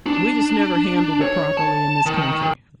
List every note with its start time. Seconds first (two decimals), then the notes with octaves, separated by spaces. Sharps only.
0.06 D4
1.22 C#5
1.57 A5
2.06 D#3